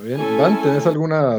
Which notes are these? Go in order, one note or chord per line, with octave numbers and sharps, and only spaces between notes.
A3 C#4 E4 A4 G#5